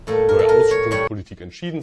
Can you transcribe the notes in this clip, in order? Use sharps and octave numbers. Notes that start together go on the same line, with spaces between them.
A2 G3 A#3 A4
A#4
A4
A#4
C#5
A2 G3 C#5